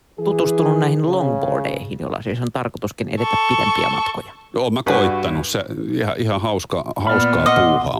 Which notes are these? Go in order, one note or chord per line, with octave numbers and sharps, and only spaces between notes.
E3 G#4
C#3
A4 C#6
G2 F#4 G#4 B4 D5
A#2 B3 D5 B5 F6
D#5 F#5 C6 D6